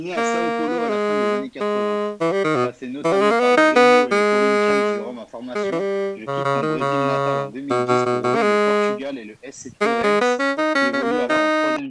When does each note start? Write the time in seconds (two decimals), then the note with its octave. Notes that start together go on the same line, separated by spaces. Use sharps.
0.17 A#3
0.68 B3
0.78 A#3
0.88 G#3
1.60 G#3
2.21 E3
2.32 G3
2.44 D#3
2.56 B2
3.04 E3
3.12 G3
3.21 G#3
3.31 A#3
3.40 B3
3.57 D#4
3.76 B3
4.11 G#3
5.55 G#3
5.63 G3
5.72 E3
5.80 G3
6.27 C#3
6.45 C#3
6.62 D#3
6.80 C#3
7.70 B2
7.88 B2
8.06 B2
8.24 B2
8.35 A#3
8.42 G#3
9.81 G#3
9.86 A#3
10.03 G#3
10.21 B3
10.39 C#4
10.58 D#4
10.75 C#4
10.93 C#4
11.02 A#3
11.11 B3
11.29 D#4